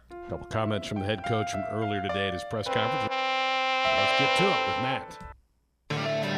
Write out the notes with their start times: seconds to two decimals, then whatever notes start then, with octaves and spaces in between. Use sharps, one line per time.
0.10 F4
0.53 E5
0.96 G5
1.18 G5
1.24 F5
1.53 E5
1.82 F5
2.09 D5
2.66 C4 B4
3.10 C4
3.85 E5
3.98 D5
4.11 C5
4.23 B4
4.38 A4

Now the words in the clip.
A couple comments from the head coach from earlier today at his press conference. But let's get to it with Matt.